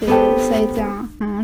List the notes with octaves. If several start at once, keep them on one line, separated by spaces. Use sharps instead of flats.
B3 G4 A4 C5 G5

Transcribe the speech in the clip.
et ça a été un,